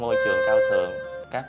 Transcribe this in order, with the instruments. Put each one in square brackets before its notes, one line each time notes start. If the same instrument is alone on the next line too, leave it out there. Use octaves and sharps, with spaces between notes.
[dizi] C5